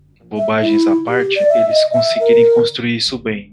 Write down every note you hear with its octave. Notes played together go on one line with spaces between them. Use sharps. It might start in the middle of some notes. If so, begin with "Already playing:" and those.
E5
E4
G4
D5
E5
D#5
E5
A#4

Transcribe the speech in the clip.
bobagens à parte, eles conseguirem construir isso bem.